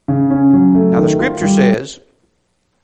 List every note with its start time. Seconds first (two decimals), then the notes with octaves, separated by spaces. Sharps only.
0.08 C#3
0.30 C#4
0.53 F#3
0.75 A3
0.97 D#3
1.20 F4
1.42 G3